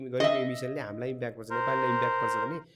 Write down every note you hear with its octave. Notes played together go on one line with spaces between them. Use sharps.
D#5 E5
A#4 C5